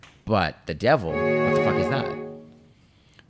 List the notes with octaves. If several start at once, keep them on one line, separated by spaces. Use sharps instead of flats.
D#3 A#3 F#4 G#4 C#5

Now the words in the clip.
But the devil, what the fuck is that?